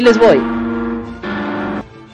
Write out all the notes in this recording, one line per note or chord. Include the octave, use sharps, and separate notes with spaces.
A#3 E4 F4 A#4
G#2 G#3 D4 F4 F#4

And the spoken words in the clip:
les voy.